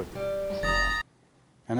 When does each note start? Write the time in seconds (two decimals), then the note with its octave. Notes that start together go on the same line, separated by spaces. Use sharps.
0.15 G3
0.63 F1 A#5 D#6 A6